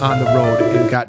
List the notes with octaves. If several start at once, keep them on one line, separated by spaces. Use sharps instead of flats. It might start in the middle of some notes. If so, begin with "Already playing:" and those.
Already playing: B1 A2
F5
E5
D5
E4
E4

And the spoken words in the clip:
on the road and got